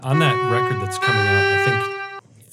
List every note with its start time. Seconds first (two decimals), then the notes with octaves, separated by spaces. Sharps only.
0.12 F#4
1.02 G4